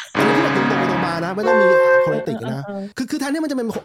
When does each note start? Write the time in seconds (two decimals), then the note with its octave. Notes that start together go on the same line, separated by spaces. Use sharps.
0.15 G#1 G#2 C#3
1.43 F#4 C5 A5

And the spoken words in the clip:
อันนี้พูดแบบตรงๆไปตรงมานะ ไม่ต้องมี politics นะเออเออเออคือคือแทนที่มันจะเป็น